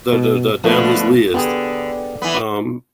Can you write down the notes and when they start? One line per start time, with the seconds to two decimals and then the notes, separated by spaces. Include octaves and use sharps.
0.12 B2
0.64 B2 D3 F3 A3 B3
1.34 D3 B3 G4 G#4
2.22 E3 B3